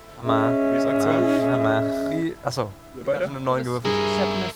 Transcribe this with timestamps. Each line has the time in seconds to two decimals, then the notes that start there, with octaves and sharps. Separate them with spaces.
0.25 C#4 G#4 D#5 E5
3.85 G2 E4 G#4 A#4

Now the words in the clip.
Mama, Wie ist Mama, Aktion? Mama. Wie, achso, wir ich beide? habe eine 9 gewürfelt. Ich habe eine.